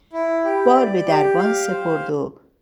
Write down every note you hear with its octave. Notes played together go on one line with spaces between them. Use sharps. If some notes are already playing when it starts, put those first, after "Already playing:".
E4
G4
D5
G4
F5
C5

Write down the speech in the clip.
بار به دربان سپرد و